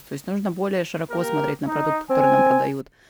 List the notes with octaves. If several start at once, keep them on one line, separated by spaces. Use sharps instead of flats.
A#3 G4 A#4
D#4
C4 G#5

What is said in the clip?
То есть нужно более широко смотреть на продукт, который нам продают.